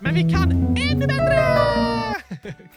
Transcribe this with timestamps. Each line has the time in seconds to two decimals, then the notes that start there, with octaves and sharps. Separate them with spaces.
0.06 E3
0.34 F2
0.62 B3
0.90 C#3
1.18 A#1 E5
1.37 D#5
1.47 A#2
1.56 D5
1.76 A#3